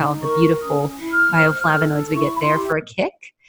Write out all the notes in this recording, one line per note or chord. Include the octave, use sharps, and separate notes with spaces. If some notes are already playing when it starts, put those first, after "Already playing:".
Already playing: D#4
A#4 C#6
C#4 D#6
E4
F6
C5
A4
E4 C#6
B5
C6
G4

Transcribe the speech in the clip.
All the beautiful bioflavonoids we get there for a kick.